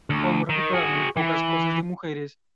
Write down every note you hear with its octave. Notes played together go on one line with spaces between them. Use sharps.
D2
D#3
F#4 G#4
E3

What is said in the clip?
podemos recuperar muy pocas cosas de mujeres